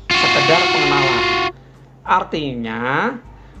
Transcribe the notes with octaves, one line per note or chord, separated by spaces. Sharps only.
F4 F#4